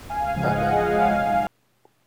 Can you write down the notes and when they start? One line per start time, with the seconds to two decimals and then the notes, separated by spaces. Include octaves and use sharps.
0.10 C#2 F5 G#5
0.27 F5 G#5
0.36 C#3 F3 G#3
0.44 D#5 F#5
0.61 C#2
0.86 C#3 F3 G#3 F5 G#5
1.12 B1